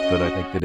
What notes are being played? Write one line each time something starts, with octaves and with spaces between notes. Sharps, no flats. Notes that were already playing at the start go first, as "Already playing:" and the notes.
Already playing: C#4 F#4 D#5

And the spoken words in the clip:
But I think that